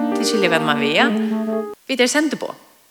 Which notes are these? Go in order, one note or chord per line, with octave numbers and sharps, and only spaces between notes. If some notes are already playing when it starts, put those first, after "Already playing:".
Already playing: A#3 D4 D#4
G4
G4
A#3 G#4
G#3
A3
A3
A3
G#4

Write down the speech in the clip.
til skilje hvem man vil, ja. Vi er sendt på.